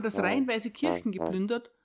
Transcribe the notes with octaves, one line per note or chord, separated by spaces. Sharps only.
G2
F2
E2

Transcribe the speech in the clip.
dass reihenweise Kirchen geplündert